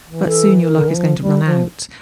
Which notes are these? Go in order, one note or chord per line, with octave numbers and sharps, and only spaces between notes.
E3
A4
A#4
D3
E3
F3
G3
F3